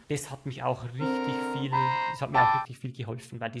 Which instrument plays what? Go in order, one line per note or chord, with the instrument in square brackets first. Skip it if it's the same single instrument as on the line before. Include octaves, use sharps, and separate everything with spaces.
[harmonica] D3 A#4 [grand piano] C4
[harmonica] C5 A#5 [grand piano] B5
[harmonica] G5 D6 E6 [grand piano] A5 B5 A6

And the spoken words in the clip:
Das hat mich auch richtig viel, das hat mir auch richtig viel geholfen, weil die